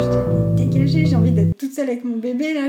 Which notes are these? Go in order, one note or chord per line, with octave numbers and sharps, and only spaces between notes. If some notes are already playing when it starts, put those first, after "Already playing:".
Already playing: B1 B2 B4 D5
B1 A2 E3
C2 C3 E3
G1 G2 E3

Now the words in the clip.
J'étais là, mais dégagez, j'ai envie d'être toute seule avec mon bébé, là.